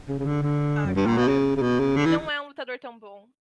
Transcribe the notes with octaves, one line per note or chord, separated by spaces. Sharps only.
C#3
C#3
D3
D3
F#2
G2
A#2
B2
C#3
C#3
B2
C#3
D3
E3